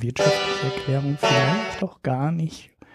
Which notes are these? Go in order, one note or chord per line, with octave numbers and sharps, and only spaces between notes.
G3 B3
F#3 A3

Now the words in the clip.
wirtschaftliche Erklärung vielleicht auch gar nicht